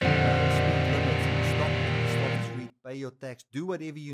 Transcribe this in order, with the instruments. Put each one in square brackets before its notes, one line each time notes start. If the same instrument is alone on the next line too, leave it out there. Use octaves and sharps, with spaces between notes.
[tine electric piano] F2 D3 [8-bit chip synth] A#2 [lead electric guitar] D#3 G3 [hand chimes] C5 F#5